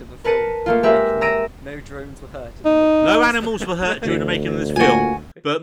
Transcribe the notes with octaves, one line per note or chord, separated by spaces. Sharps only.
A#4 B4 A5 C#7 D#7
A3 A#3 F4
G#3 G4 A#4 B4 E5
A#5 E6 A#6 D7 D#7
D#4
D2
A#3 F4 F#4 G#5